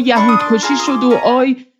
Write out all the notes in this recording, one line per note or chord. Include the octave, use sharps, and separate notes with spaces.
D4 B5 C#6
D#6
C6 D6
F4 G#4 A#5 C6
D#6
C6 D6
C#4 G#5 A#5